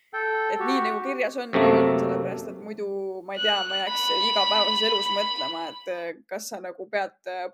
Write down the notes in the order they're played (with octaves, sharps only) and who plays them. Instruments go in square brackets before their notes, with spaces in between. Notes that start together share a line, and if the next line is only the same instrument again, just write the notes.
[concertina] A4 G5
F#4 G4
[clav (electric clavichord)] F#2 C3 A3 A#3
[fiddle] F#6
B5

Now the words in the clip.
et nii nagu kirjas on, nii on, sellepärast et muidu ma ei tea, ma jääks igapäevases elus mõtlema, et äh, kas sa nagu pead äh,